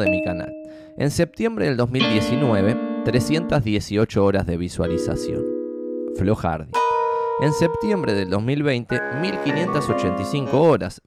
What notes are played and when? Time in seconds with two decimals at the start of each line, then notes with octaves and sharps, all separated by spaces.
0.05 D#4 D#5 E7
2.01 A3 A#3 D4
4.83 B3 D#4 F4 G#4 B4
6.74 A#4 B4 D#5 A#5
8.90 C#2 G#3 F#6 G#6
9.48 E1 D4 A6 A#6
9.67 B3 C#6 D6
9.88 G#3 C4 F4 D5
10.44 C#3